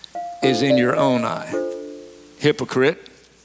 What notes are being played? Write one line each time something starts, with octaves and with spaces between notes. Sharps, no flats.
F5
D4 F4 A4 C5 F5
D5
D#5
D4 F4 A4 C5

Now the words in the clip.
is in your own eye? Hypocrite!